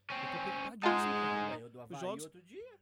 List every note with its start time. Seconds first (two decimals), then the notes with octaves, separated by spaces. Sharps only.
0.10 C4 C#4
0.83 G#3 D#4 F4 C5 F#5 G#5 A5 G#6